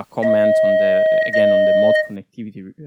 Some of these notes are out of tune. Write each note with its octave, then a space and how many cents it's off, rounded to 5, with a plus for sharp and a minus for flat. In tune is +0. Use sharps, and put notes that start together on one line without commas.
D#5 +30
D#5 -5